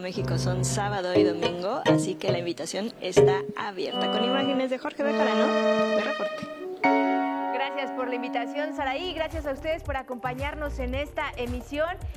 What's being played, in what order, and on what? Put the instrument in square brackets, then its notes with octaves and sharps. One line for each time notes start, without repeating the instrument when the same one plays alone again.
[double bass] B1 C3
[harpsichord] G#2
A#3 B4
D#3 A#4 C5 A#5
B2
C#3 G3 A#3 B3
[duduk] G3 [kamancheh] B3 [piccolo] F#7
[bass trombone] A3 [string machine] D#5
[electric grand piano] C#4 E5 F#5 A#5 C#7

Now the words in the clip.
México son sábado y domingo, así que la invitación está abierta. Con imágenes de Jorge Bejarano, me reporte. Gracias por la invitación, Saraí. Gracias a ustedes por acompañarnos en esta emisión.